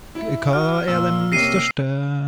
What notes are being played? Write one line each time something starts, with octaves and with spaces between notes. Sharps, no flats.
E4
F#4 F6
A#2 E6
C3 A#3 C#4 A#6 C7 D#7